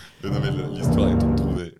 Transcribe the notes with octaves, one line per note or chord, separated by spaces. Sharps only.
F1 D3
F#1 C#2 G2 E3 A#3